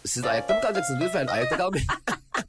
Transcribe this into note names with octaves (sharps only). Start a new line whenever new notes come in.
F3 A#3 C#4 D5
E5
F5
E5
D#5
E5
D#5